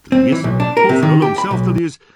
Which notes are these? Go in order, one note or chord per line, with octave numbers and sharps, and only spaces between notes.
C4
E3
B1
D4
A#4
C3
D#3
G4
B5
B1